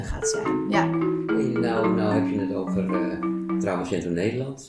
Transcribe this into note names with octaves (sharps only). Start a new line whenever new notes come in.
A4
G#4
C4 D#4 F#4
E3 E4
E4
E3 D#4 F#4
A3 E4 G#4
F#3 E4 G#4
G#4
F#3 D#4 F#4
C#4
C#4
F#3
D#4
C4 E4
F#3 E4
F#3 E4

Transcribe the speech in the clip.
gaat zijn. Ja, Hey, nou, nou heb je het over eh Traumacentrum Nederland.